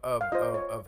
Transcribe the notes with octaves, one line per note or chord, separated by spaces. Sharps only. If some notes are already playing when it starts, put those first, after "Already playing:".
F5
F4 C5 D#5
C#5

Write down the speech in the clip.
of of, of